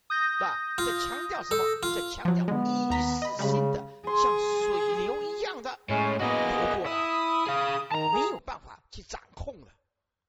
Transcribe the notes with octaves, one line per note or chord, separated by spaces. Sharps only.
D#6 G6 A#6
F4
A4
F4
F3 F#3
D3 G#3 B3
D#2 A#5 B6
D#5 B5
C#3 G3 G#3 B5
G#4 C6
A2 G#3 C#4
A#3 B3 F#4 G#4 D#5
E4 D#6
G#4 F5
D#3 A5 A#5
G#4